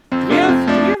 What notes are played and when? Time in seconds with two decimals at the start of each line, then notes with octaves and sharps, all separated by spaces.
0.12 F2 C4
0.30 C3 A3 D4 F4
0.49 F2 C4
0.67 F3 A3 D4